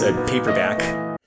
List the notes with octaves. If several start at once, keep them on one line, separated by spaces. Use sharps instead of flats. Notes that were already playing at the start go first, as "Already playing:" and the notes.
Already playing: A#2 F#3 D#4
B3
A3 D#5
E3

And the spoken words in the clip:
a paperback,